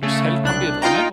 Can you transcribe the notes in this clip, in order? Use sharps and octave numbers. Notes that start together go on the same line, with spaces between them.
C#3 A3
C2 D4 F#6
D#4 F4 F5 G5 A#5